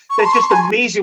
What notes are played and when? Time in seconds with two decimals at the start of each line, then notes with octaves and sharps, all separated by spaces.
0.10 C#6
0.19 A5
0.25 C6
0.34 C#6
0.43 C6
0.52 G#5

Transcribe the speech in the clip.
that's just amazing